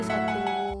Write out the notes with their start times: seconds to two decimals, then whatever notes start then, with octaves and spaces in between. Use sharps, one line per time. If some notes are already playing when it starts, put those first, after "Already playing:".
Already playing: A2 F#3 A3
0.10 E5 F#5
0.28 F#5 G#5
0.47 F#5 G#5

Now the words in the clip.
satu